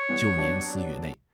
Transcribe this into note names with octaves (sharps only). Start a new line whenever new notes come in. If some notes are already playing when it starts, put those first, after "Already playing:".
Already playing: C#5
E3 G3 B3
F#3 B3 D4 G4